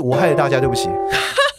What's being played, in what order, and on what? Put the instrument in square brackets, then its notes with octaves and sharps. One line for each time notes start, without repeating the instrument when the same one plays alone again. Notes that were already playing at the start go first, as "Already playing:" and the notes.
[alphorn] E3 [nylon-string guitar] F4 C#5 D5
[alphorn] G4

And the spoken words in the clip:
我害了大家，对不起，